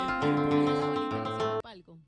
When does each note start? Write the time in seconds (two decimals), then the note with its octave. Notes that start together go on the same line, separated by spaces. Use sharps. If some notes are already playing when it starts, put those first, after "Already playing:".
Already playing: C4
0.08 F4
0.22 D3
0.37 C4
0.51 D3
0.67 C4
0.82 C4
0.96 C4
1.11 A2
1.25 C4
1.40 A3